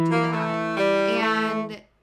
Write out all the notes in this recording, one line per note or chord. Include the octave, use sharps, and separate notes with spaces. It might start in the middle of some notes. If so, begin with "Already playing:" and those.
Already playing: E3
A#3
A3
G3
A3